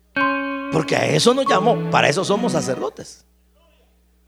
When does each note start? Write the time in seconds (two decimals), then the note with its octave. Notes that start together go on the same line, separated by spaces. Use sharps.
0.16 C#4 C6 G6
1.46 E3 D4 A4 C#6
2.21 F#3 B3 D#5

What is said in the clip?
Porque a eso nos llamó, para eso somos sacerdotes.